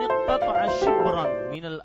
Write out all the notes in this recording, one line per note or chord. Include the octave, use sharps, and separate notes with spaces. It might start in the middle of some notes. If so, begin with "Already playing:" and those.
Already playing: A4
C5
D5
F5
F5
C5
G4
A4
A4
C5
D5